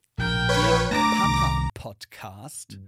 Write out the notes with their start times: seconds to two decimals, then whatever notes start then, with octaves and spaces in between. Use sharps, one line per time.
0.18 A#1 A#4 G5
0.49 B4 C#5
0.91 A3 C4 D4 A#5 D6 A#6
1.23 C2 D#3